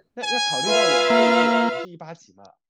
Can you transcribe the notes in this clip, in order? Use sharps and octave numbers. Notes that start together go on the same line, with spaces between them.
G#5
F4 B4 E5 F5
A#3